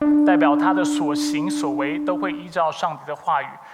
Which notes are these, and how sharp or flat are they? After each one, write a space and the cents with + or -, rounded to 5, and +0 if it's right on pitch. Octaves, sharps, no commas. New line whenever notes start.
D4 +15